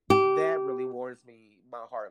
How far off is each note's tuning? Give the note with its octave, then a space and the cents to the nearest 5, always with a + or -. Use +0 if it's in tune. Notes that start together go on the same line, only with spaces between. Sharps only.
G4 -20